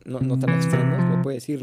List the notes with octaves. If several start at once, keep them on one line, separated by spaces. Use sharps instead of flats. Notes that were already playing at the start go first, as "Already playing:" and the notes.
C3
E3
C3
F3